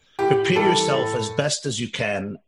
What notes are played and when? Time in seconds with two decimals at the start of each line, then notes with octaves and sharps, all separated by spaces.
0.19 A2 G4
0.56 E3 G3 A4
0.94 A2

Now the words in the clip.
prepare yourself as best as you can.